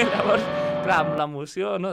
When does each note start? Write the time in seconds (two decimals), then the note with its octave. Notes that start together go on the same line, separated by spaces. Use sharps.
0.01 E2 D3 F#3 C#4 C#5
0.17 B4
0.32 C#5
0.48 D5
0.95 D5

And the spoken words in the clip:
I llavors, clar, amb l'emoció, no?